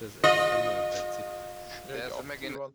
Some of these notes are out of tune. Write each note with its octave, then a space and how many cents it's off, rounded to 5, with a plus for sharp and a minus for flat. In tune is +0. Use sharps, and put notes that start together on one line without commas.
F4 +35 D#5 -20